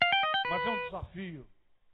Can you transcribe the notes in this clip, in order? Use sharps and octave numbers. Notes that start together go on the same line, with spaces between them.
F5
G5
D#5
G5
B4